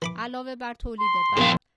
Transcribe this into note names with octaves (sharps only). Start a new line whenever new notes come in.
E3 B5 D6
C6
A#1 E2 C3 G4 F5